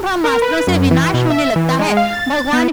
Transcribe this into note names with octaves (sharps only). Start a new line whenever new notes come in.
A#4
B4
F#2
E3
B2
E5
E3
G#3
F5
A6
B3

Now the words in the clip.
ब्रह्मास्त्रों से विनाश होने लगता है, भगवान